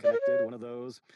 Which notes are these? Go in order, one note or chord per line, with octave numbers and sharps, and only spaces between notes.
D5
A#4
C#5